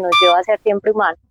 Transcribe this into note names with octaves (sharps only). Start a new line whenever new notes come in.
D6